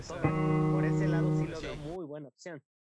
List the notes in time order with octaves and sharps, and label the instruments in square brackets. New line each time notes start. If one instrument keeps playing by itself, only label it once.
[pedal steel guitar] D#3 F#3